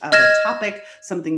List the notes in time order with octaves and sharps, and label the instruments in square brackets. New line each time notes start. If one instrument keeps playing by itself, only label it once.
[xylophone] D#5 F6 G#6 A#6 E7